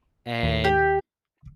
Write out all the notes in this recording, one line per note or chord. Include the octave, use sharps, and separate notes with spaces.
D#2
G4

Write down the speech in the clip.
And